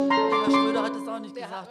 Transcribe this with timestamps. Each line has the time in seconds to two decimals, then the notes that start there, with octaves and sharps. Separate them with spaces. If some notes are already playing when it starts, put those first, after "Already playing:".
Already playing: C#4
0.10 A#5 C6
0.17 A4
0.32 C6 D6
0.47 C#4
0.53 C6 D6
0.75 B4